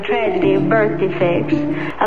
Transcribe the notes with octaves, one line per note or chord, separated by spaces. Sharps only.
G#4
G4
F#4
F4
D3 D4 E4
D3
D3
F3
F3
D3
D3 D4
D3 D4
F3 D#4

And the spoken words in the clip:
tragedy of birth defects. A